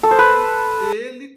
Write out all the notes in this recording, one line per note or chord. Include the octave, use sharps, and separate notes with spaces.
A4
C5
B4